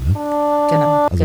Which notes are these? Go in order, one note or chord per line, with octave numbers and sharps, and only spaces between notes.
D4